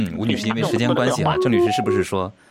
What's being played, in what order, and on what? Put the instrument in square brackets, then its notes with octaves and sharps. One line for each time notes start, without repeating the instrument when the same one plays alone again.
[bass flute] A3
G#3
D#3
F4
D4
G#4
D#3
F#4
F4
F#5
F#4